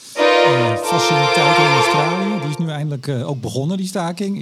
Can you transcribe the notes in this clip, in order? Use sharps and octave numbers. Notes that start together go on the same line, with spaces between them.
D#4 F4 A#4 B4 D5 D#5
F4 A4 A#4 C5 D6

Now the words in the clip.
Eh, faciliteiten in Australië. Die is nu eindelijk eh, ook begonnen, die staking.